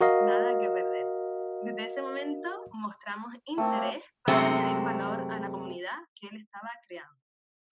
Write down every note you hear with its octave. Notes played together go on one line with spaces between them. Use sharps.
F#4 A#4 D#5 F5
A3 A#3 C4
F#2 C3 G#3 A3 C4 F#4